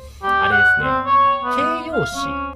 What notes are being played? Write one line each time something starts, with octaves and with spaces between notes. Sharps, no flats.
G4
F#5
C4
C#5
B3
F5
C#4